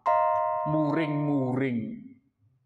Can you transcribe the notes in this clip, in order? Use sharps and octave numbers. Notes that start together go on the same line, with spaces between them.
D#5 F5 A#5 C6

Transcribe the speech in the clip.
muring-muring.